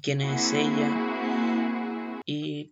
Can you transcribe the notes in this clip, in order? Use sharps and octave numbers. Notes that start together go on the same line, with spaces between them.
A#3 C4 E4 F#4 G#4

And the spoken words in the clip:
quién es ella. Y